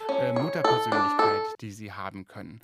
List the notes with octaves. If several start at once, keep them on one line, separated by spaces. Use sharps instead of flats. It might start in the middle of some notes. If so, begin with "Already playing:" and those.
Already playing: A4
C#4
C#5
A4
D4
A4